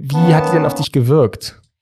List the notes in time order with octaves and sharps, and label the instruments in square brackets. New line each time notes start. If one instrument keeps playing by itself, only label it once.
[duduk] D#3 [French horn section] A#3 C#4 [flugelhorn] B3 [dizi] A5